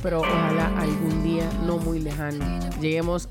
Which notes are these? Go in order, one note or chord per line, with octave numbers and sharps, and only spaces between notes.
G3 A3 C5 D5
F2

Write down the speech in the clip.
pero ojalá algún día, no muy lejano, lleguemos,